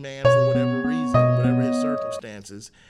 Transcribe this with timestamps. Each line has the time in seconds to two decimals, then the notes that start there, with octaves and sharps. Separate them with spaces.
0.24 B2 C#5
0.55 B3
0.84 B3
1.14 B2 D#5
1.44 B3